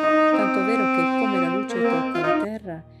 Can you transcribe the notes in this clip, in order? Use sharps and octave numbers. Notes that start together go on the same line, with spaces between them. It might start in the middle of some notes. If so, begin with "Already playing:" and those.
Already playing: D#4
C4
A#3
C4
F4
D#4